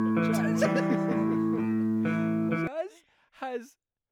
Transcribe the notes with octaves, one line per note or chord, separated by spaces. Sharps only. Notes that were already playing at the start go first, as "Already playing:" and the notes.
Already playing: A2
E3
E3 G3
A2
A2
E3
E3